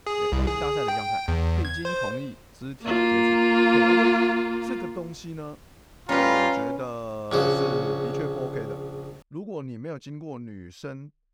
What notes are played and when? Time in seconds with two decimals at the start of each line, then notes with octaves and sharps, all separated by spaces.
0.06 G#4
0.32 C2
0.47 G#4
0.88 G5
1.28 E2
1.65 G#6
1.85 C5
2.82 A#3 F4
6.09 G3 C#4 F4 B4 A#5
7.32 A#1 C#3 F#4